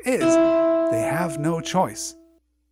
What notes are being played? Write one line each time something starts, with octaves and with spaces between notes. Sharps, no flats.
E4 C6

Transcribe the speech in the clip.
is, they have no choice.